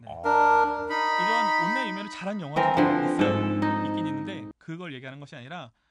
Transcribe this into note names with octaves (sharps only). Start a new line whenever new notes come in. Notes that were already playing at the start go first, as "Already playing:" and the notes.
D4 A#4
D#4 B5
E3 C4 A#4
D3 F3
G#2 A4
D#4